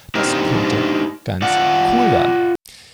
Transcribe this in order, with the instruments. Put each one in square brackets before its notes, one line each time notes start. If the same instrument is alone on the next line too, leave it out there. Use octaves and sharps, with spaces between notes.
[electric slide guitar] D4 D#4 G4 A#4 C5
F4 D5 F#5